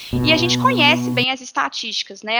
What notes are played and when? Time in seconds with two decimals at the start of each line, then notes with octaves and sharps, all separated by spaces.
0.13 B2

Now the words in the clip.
E a gente conhece bem as estatísticas, né?